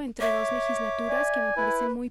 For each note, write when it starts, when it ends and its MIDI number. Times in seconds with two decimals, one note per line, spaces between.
0.21 1.23 73
0.21 1.41 76
0.21 1.23 86
1.09 1.52 74
1.09 1.78 80
1.57 1.87 64
1.57 1.92 71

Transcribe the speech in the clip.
entre dos legislaturas que me parece muy